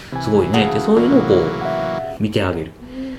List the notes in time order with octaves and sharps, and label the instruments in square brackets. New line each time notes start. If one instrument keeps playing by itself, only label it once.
[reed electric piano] C3 G#5 [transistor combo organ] E3
[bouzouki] C#3 F#4 A5
[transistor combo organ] E3 F#3 A#3
[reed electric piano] A2 C3
[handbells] E5 F#5